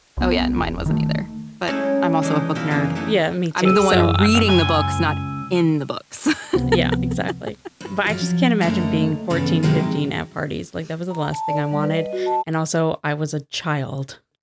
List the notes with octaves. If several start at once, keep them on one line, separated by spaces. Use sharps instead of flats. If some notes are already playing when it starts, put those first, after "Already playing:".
B1 B3
E1
D#3 A3
F#3 G#3 A3 C#4 D#4 E4
E3 G#3 D4 D#4
B2 E4 F4 B5
F#2 E3 A#3 D#4
E3 A3 D#4
G#4 E6 D#7
F#2
C#2 G#5
C#2 C3 F3 B3 C4
G2
F3 F#3
F#2 D3 A3 A#3 D#5 A#5
E2 G2 C#3 A3 B3
A2 C3 D#3 F#3 G#3 A#3
A#5
A5
D5
G3
B4
D#5
F#4
A5